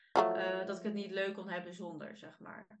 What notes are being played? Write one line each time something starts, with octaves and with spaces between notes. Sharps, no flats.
F3 F#3 A3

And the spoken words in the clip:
uh, dat ik het niet leuk kon hebben zonder, zeg maar.